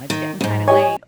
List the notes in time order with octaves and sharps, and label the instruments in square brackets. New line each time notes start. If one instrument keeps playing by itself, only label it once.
[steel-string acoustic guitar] D#3
E2 G#2
[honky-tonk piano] G4 D#5 G#5 [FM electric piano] C#5